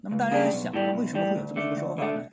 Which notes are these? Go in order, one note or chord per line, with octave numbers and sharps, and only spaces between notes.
C#2
C#3 G3 D4
B1
A2 G3
B1
A2 G3
D2
D3 A3
D2
D3 A3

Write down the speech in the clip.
那么大家在想了，为什么会有这么一个说法呢？